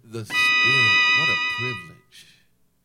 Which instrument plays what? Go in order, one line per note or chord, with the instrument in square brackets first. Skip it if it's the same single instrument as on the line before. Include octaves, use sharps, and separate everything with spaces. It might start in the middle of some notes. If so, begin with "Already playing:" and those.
[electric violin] B5 D#6